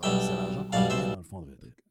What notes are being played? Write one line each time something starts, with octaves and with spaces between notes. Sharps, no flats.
B1 B2 G3 E5 G5
B1 B2 G3 D5 F5
C5 E5